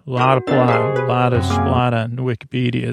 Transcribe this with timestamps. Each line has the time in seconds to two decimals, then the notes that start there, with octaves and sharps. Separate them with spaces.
0.17 D#4 F#4 A#4 D#6
0.47 B3 C4 D4 A#4 D#5 A6
0.68 G4 G#4 C5 E5 A5 C6 D#6
0.96 B4
1.34 F#2 C3
1.50 A#3 G#4 F5 G#5 D6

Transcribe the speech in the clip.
A lot of plot, a lot of plot on Wikipedia.